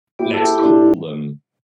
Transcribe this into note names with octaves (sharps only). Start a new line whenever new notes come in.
A#3 E4 G4
A4
E4 G4
E4 G4
D4 F4